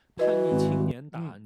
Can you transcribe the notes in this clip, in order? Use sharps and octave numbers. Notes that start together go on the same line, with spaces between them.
E3 F#4 B4 D#5
G#1